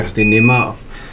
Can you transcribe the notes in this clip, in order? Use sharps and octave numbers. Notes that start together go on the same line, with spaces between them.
D#7